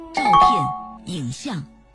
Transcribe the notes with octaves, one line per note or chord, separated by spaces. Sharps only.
G5
G#5
C#6
F#5